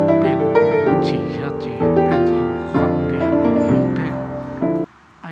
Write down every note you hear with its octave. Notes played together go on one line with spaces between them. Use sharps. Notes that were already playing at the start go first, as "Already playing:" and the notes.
Already playing: G2 E3 D4
E4
G4
A4
A#4
A4
E2 D3 F3 G4
E2 E3 A4
G4
F4
F2 D3 F3 F4
E4
D4
A#3
D4
C2 C3 F3
D3 F3 E4